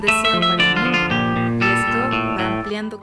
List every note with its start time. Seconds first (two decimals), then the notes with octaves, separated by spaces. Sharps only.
0.08 A3 E5
0.25 E5
0.33 F3
0.42 E5
0.59 D3 D5
0.76 F4
0.85 F3
0.94 F4
1.11 A#2 G4
1.36 A#2
1.61 G3 A4
1.88 A#2
2.13 A2
2.39 A2